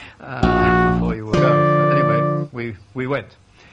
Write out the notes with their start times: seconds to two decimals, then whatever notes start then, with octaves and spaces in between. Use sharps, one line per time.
0.43 A#1 F#4
1.33 D3 F3 D5